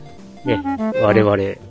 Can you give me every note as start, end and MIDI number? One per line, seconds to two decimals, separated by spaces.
0.45 0.60 62
0.64 0.74 61
0.78 0.92 57
0.93 1.05 72
1.08 1.21 55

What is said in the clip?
ね、我々、